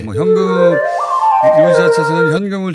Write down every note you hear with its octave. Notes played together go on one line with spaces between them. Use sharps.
A4
A4
G4
A#4
C5
D5
D#5
F5
D6
C6
A5
G5
D#5
D#5
C5
A#4
A#4